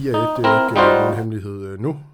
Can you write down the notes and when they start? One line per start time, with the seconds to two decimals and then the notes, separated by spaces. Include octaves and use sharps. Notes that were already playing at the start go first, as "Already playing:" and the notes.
0.14 D#4
0.44 C4 E4 A#4
0.76 G3 D#4 F4 F#4 C5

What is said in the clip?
Det er jo ikke øh, nogen hemmelighed øh, nu.